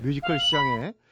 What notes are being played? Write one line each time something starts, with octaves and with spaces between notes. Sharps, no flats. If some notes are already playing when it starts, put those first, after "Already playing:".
F5
F#7
B5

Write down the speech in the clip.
뮤지컬 시장에